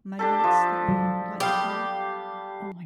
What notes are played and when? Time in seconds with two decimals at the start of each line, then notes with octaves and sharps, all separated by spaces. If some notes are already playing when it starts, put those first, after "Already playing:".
0.19 D4 G4 A4
0.40 F3 D6
0.89 F#3
1.40 G3 B3 G4 F5